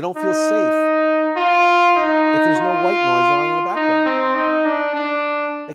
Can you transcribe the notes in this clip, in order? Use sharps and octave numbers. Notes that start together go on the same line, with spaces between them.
D#4
F4
D#4
F4
D#4
C4
D#4
D4
D4